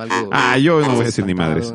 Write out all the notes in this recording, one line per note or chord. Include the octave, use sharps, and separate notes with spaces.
F#2
F#2
A2
G2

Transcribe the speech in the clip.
Algo- ah, yo no voy a decir ni madres.